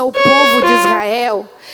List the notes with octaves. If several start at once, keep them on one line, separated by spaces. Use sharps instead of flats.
C#5
F4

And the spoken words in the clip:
ao povo de Israel,